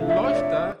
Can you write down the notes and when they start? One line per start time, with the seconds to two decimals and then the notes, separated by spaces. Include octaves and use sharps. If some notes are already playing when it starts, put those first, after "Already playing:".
Already playing: C3 F3 A3 D4 F5
0.09 E5
0.23 C#5
0.34 D5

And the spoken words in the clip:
Leuchter